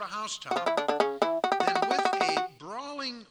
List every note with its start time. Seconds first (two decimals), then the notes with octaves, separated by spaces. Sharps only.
0.51 F#4
0.56 F3 F4
0.66 E3 E4
0.77 D3 D4
0.88 D3 D4
1.00 C#3 C#4
1.22 E3 E4
1.44 F#4
1.52 G4
1.60 F#4
1.67 G4
1.75 F#4
1.82 G4
1.91 F#4
1.98 G4
2.05 F#4
2.13 G4
2.21 F#4
2.29 G4
2.37 F#4